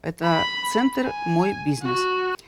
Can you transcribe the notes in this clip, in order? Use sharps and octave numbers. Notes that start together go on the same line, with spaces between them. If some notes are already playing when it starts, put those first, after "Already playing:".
B5
G#5
F#4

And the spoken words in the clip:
Это центр «Мой бизнес».